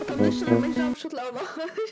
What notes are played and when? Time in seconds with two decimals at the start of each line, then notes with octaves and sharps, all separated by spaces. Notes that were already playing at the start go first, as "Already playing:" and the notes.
Already playing: G#4
0.18 G#2 B3
0.47 A#2 B3
0.76 B3